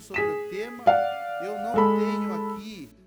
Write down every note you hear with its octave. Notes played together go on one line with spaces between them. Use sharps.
G#4 B6 E7
D5 F5 F#5
G#3 A4 B5